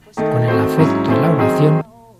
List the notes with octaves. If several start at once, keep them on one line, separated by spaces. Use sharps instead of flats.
D#3 A3 D#4
D#3 A3 C4 F#4 C5
G#2 F#3 C#4 E4
D#3 A3 C#4 E4 C5
D#3 F#3 C4 D#4 G#4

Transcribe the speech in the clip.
con el afecto y la oración